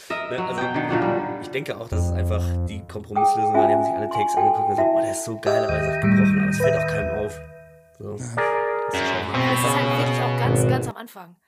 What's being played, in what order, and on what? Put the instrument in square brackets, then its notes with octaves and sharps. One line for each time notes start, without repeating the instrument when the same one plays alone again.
[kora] A#4 D#5 E5
F#3
B2 G5
D3 D#3
A#2 D3 F#3 D4
G3
[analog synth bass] F2
[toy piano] G#4 G5 D#6
C#4 F4 F#4 E5 G#5
G#5 C6
F#4 A4 G5
E4 F#4 E5 A5
[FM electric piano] G4 D#5 E5
[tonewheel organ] D#2 D#3
[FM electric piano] A2 G3
B4 E5
[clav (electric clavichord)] G#4 A#4 D5
[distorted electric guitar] F#2
[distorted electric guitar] B2 [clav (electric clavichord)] C4
[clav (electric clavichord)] C#3
G#1